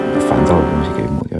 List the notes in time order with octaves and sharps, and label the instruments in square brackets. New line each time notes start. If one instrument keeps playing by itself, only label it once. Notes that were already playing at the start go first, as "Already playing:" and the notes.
Already playing: [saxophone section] D2 C3 G3 C4
[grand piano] D4
F#3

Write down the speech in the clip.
烦躁的东西给抹掉。